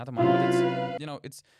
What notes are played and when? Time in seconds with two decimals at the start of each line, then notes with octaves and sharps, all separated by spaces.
0.18 C3 F#3 C#4 E4 F4 B4 F5